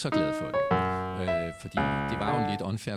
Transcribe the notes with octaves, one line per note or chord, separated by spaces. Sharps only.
D#4
C#5
F#2
E5
C#2
D3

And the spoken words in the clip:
så glad for det. Øh, fordi det var jo en lidt unfair